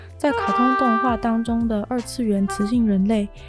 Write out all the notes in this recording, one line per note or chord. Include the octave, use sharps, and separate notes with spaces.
A#4
G4
G4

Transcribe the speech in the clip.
在卡通动画当中的二次元雌性人类